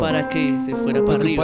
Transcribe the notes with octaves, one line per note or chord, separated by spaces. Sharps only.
C4
A#3
G#3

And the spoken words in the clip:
para que se fuera para lo que arriba.